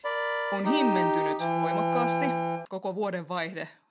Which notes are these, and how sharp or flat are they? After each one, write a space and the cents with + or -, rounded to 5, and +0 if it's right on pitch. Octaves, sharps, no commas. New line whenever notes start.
A#4 +0 D5 +0 B5 +10
D#4 +0 G4 +0
E3 +35 G5 +35